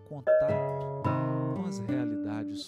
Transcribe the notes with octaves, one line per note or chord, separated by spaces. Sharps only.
B4 C#5 D#5
C#3 G#4 E5
C3 D#3 A#4 D#5 B5
G3
D4